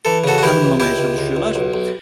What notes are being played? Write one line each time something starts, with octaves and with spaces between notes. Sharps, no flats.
E3 A4
C#3 F#4 A4
F#4
E3 E4 G4
C#2
C#2 E4 G4
C#2
C#2
C#2
B1
B1